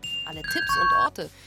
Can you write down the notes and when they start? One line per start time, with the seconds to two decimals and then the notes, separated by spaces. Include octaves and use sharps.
0.04 F7
0.44 G6 G#6
0.69 C#6 G6